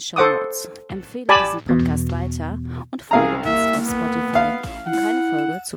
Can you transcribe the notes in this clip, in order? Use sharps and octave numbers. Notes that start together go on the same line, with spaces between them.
A4 C5 F#5 D6 D#6
G4 D5 G#5 A5 B5
E2 B2
C2 C#4 G#4 F5 A#5
A#3 E5
B3
F5
E4 F#5